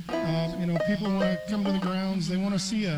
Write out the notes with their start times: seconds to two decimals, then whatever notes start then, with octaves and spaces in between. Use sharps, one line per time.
0.09 F3 B3 E4
0.76 D#5 E5
1.05 G3
1.20 C5 D#5
1.65 D4
1.82 D#3 F#3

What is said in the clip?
Uh, you know, people want to come to the grounds; they want to see a,